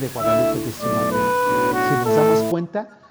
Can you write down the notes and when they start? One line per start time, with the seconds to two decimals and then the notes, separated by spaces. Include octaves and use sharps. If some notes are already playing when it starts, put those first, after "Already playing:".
0.18 D2 D3 A3 E4 E5
0.80 B1 A2 A3 D5
1.11 B4
1.43 B1 A2 F#3 D4
1.73 F#4
2.04 A2 A3 E4 A4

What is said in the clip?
de Guadalupe de Extremadura. Si nos damos cuenta,